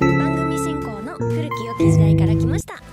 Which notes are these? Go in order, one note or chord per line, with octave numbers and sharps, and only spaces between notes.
C#2 C#3 F3 A4 E6 B6
A#2 A#4
C6
G#1 D#2 E3